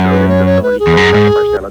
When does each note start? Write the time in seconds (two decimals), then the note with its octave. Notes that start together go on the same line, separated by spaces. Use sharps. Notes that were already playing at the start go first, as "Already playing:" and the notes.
Already playing: F#2
0.11 B4
0.28 C#5
0.46 C#5
0.63 B4
0.80 G#4
0.87 E2
0.97 F#2
1.14 G#2